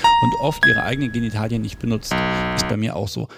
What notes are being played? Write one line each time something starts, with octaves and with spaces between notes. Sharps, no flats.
A#5
G#6
B1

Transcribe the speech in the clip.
und oft ihre eigenen Genitalien nicht benutzt. Ist bei mir auch so.